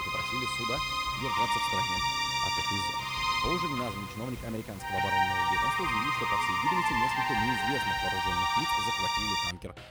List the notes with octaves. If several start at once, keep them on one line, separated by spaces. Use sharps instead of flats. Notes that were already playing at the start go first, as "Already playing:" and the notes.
Already playing: C6 D#6
A#5 D6
C6 D#6
G5 A#5
A#5 D6
C6 D#6
A#5 D6
A5 C6
G5 A#5
G5 A#5
G5 A#5
A#5 D6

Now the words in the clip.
попросили суда держаться в стороне от этой зоны. Позже неназванный чиновник американского оборонного ведомства заявил, что, по всей видимости, несколько неизвестных вооруженных лиц захватили танкер.